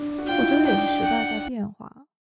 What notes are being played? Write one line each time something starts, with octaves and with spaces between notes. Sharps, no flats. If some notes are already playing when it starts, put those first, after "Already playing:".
Already playing: D4
F#4
F4 G5
E4
D#4
D4 G5
F#5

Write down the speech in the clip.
我觉得也是时代在变化。